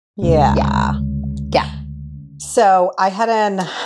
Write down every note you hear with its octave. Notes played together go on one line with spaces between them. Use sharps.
D2 C#3 G#3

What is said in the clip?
Yeah. Yeah. Yeah. So I had an